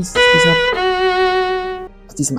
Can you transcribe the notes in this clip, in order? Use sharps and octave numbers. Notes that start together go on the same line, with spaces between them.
B4
F#4